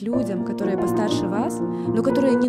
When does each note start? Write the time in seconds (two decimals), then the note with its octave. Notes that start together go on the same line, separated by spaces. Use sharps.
0.13 A#2 D5
0.38 A#3
0.62 F3 F#4
0.78 F4
0.87 A#2
0.94 D#4
1.06 D4
1.11 A#2 D#4
1.35 A#3
1.60 F3
1.85 A#2
2.09 A#3 B4
2.27 B4